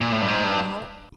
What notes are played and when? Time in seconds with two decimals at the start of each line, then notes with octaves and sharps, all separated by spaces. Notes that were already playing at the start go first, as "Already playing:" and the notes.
0.01 A#2
0.12 A2
0.22 G2
0.28 G#2
0.44 G2